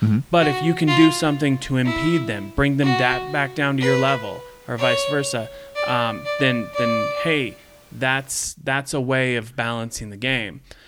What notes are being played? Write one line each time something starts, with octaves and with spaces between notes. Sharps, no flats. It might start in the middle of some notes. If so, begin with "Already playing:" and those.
F#4
F4
E4
F#4
B4
C#5
D5
D5
D5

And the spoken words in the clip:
But if you can do something to impede them, bring them da- back down to your level, or vice versa, um, then then hey, that's that's a way of balancing the game.